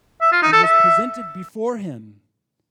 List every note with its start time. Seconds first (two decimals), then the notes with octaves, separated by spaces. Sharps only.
0.21 E5
0.32 F4
0.42 D#4
0.53 A4
0.63 E5